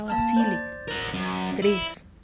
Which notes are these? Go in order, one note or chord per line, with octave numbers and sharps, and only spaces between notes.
A#3 A5 F6
C5 D5
A#4 F#5
F#2
E4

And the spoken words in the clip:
Basile. Tres,